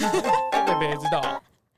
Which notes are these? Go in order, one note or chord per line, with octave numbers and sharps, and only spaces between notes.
G#3 A4
C4 C5 D#5 A5
G3 C#4 G4 G#5
C4 D#4 A4 C6
G#5
C3 G#3 C#4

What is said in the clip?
那北北也知道啊，